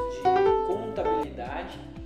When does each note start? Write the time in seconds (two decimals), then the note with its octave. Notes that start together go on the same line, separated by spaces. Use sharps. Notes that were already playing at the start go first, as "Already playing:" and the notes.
Already playing: B4
0.25 F#4
0.36 G4
0.46 A4
1.05 A4